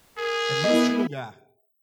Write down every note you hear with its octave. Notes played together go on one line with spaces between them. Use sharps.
G#4 A#4
B3 E4 D#5